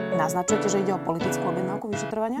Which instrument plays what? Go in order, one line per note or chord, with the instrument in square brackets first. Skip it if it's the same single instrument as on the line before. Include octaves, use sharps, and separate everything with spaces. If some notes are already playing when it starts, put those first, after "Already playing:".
Already playing: [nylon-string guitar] C#3 F#3 A3 [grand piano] C#5
[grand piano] C#5
[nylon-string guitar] C#3 E3 B3 D4 [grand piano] A4
[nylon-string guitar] C#3 E3 B3 D4
C#3 E3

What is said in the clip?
naznačujete, že ide o politickú objednávku vyšetrovania?